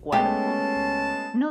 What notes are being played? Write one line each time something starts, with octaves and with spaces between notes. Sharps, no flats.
G#3 A3 B3 C#4 G4 A5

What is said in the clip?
cuerpo. No